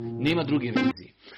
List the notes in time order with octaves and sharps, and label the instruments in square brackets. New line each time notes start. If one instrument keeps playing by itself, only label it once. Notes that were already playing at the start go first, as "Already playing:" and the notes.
Already playing: [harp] A#2
[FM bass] C4